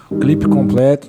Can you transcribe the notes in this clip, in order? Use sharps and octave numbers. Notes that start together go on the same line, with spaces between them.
G2 D#3 G3
G2 D#3 G3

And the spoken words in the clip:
clipe completo.